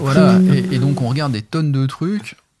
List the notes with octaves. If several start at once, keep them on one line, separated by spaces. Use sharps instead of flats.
F#3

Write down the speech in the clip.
Voilà, et, et donc on regarde des tonnes de trucs